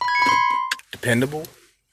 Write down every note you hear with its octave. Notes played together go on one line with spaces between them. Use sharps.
B5
G#6
C#7
B5
C6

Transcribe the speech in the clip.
dependable.